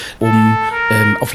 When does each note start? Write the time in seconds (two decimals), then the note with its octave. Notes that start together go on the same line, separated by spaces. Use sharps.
0.23 A4
0.72 A#4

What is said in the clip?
um? Ähm, auf